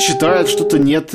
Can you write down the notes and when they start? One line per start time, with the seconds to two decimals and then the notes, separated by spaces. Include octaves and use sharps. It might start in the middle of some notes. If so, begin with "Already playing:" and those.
Already playing: G4
0.27 G#3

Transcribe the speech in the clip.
читает, что-то нет.